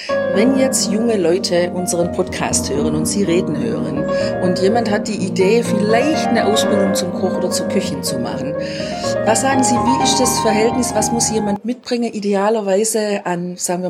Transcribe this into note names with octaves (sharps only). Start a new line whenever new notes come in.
G#1 C#5
C5
G#2 G3 A#3 C#5
G#1
G#2 G3 A#3
G2
G3 A#3
G2 F5
G3 A#3 F5
F5
F1 D#5
D#2 D#3 A#3
F1
D#2 D#3 A#3
G2
D#3 A#3
G2
D#3 A#3
C2 C#5
C#5
A#2 G3 A#3 D#5
F5
C2 C#5
C5
A#2 G3 A#3 C5
C5
A#1
A#2 F3 A#3
A#1 A#4
A#2 F3 A#3 C5
G#1 C#5
F5
D#5
G2 G3 A#3 F5
G5
G#1 F5
C#5
G2 G3 A#3
C5
G#1 C5
G#2 G3 A#3
C5
G#1 A#4
C#5
G#2 G3 A#3
C5
F2
A#4
D#3 G#3 C#5
F2 C5
C5
D#3 G#3 C#5
C2 D#5
F5
A#2 G#3 C#5
D#5
C2 G5
A#2 G#3 G#5
D#2 C6
A#5
C#3 G#3 G5
A#5
D#2 C6
A#5
C#3 G#3 G5
F5
F1 F5
G#5
D#2 D#3 G5
F1 G#5
G#5